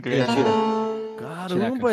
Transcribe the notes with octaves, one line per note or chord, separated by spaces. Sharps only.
B2
A#3
C#3
A3